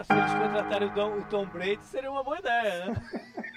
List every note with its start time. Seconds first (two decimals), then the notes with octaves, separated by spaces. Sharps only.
0.10 G#2 D#3 G#4 G5 F6 D7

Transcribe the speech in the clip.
Se eles contratarem o Tom, o Tom Brady, seria uma boa ideia, né?